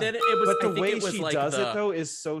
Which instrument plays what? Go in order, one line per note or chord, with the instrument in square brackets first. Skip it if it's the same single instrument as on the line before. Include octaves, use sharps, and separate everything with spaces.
[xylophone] A#4 D#6 E6 D#7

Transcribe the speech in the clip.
then it was. but the I think way it was she like does the, it though is so